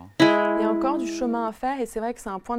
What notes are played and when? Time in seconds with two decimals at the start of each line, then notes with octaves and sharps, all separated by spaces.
0.20 G#3 E4